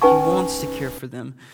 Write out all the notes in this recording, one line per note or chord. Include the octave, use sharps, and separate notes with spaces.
C#4 D#4 B4 G#5 A5 C#6